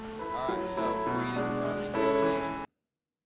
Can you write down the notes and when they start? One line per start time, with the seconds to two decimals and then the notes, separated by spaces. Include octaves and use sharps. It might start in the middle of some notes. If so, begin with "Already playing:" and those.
Already playing: A3
0.19 E4 B4
0.49 F#3
0.77 A3 E4
1.06 B2
1.36 G#3 D4
1.65 G#3
1.94 C#4 E4 A4
2.22 E3